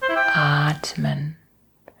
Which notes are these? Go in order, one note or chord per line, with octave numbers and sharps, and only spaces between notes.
C5
E4
G5